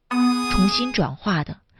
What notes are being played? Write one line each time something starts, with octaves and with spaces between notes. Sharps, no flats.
B3 G#4 D#6